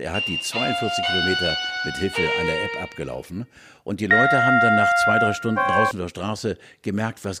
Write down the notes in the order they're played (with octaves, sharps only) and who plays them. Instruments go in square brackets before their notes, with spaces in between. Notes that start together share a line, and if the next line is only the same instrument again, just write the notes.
[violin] F7
F5
F#5
A#4
[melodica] F5 [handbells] A#6
[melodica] C5 C#5 G5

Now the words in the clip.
Er hat die 42 Kilometer mit Hilfe einer App abgelaufen und die Leute haben dann nach zwei, drei Stunden draußen auf der Straße gemerkt, was